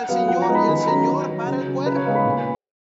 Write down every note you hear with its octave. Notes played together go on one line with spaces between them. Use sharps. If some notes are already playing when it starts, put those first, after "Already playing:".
Already playing: F#5
F#3 B3 F5
F3 F#5
A#5
G#3 B3 D#4
B5
D#3 B5
F#3 C#4 A#5
D#3
F#3 B3
C#3
F#3 C#4
C#3 B4
C#5
G#3 B3 D#4 F5
B5
A#2